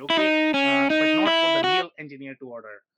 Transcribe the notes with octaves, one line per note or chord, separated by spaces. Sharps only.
E4
D#4
C#4
D#4
E4
F#4